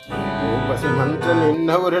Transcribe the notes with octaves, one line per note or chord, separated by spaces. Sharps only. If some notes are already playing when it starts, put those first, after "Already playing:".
G#1 C#3 E3 G3 A3 B3
A1 C#4
G2 C3 E3 B3 G#4 A#4
A#2 A3 B3 C4